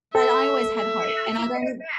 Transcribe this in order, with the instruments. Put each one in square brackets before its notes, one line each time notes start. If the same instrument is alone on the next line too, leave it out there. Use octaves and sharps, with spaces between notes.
[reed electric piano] A4 [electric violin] E5
[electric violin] E5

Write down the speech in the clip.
But I always had hope. And I don't